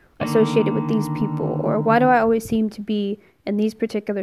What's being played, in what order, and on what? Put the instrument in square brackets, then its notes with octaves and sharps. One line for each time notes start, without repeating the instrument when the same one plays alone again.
[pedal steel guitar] D3 D#3 A#3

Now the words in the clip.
associated with these people or why do i always seem to be in these particular